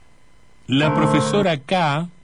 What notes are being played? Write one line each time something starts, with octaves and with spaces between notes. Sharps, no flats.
D3 A3 A#4 C5